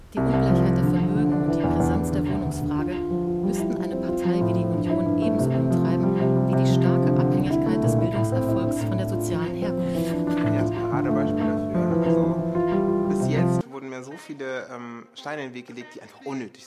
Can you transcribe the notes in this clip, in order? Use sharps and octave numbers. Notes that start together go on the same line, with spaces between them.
C2
C2
F3
F3
D3
D3
D3
D4
E3
E2
E2
E2
D3
D2
D3
D3
F4
F4
F3
F4
G3
E4
G3
C4
F4
F3
A2
F3
G2
E4
G2
A3
C3
C4
F3
F3
G3
C3
G3
C3
F3
F3
D3
D3
C2
E4
A3
A#2
E4
A2
C4
E4
D4
A2
D4
F4
F3
C4
C4
F3
E3
D4
D4
A2
F4
F4
D3
A3
G2
A3
A3
F3
E3
E3
E3
E3
F4
G3
F4
G3
C3
F3